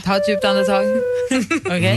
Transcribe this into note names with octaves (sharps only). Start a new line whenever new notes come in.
D5
C5
C5
B4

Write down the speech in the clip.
Ta ett djupt andetag. Okej.